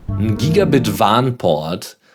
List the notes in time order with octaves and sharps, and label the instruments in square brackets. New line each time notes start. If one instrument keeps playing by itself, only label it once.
[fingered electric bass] G2 [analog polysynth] A3
[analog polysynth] A3
[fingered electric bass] G2 [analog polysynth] A#3
[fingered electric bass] E3 [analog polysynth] D4